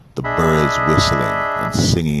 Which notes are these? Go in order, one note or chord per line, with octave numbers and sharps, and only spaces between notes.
D4 G#4 D#5 E5 B5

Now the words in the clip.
the birds whistling and singing